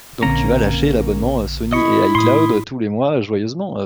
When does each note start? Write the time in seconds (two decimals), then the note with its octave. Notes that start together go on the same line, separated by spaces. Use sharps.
0.22 A#1 D3 A#3 C4 C#4 A#5
1.73 E4 D#5 C#6
2.15 A2 C6 D#6